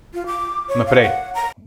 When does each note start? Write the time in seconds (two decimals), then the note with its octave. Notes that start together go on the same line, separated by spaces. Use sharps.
0.14 F4
0.26 D6
0.69 C#5
0.86 F5
1.02 F#5
1.35 A#5